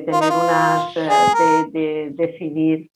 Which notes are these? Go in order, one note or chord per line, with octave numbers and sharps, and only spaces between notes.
F4
D#4
F4
G#4
A#4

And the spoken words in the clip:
tener unas, eh, de, decidir